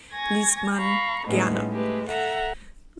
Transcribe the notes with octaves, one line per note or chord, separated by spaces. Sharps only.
G#5 C#6 G#6 A#6
F5 A#5 B5 C#6
A2 G3 G#3 B3 C#4 D#4
G#3 A3 G4 B4
A4 E5 F#5 A#5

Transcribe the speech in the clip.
liest man gerne.